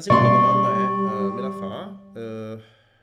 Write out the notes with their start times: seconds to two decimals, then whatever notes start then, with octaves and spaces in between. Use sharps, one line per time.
0.10 B2 G3 A#3 C#4 D5 C6 C#6